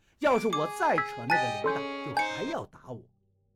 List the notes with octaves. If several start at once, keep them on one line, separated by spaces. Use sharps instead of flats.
D6
G#4 D6
E6 G#6 B6
G4 D#5 G#5 A5 F#6 A6 B6
C#4 G#4 A4 C6 G6
D#4 C5 G#5 G6 C#7